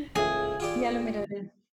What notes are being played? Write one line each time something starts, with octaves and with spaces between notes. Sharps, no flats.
C#2 A2 G#4
F4 G4 D5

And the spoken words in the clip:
ya lo miraré.